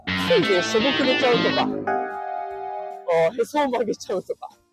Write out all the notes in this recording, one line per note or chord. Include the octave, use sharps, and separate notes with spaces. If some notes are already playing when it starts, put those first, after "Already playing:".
F#2
F3
A3
D#3
D4
A3
F3
F#4
G4 D#5 F5 F#5 G#5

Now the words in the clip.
ついね、しょぼくれちゃうとか、へそを曲げちゃうとか、